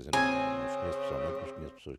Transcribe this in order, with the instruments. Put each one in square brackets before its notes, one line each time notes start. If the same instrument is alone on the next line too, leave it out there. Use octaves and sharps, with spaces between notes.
[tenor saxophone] C#3 [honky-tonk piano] C4 [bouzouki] G#5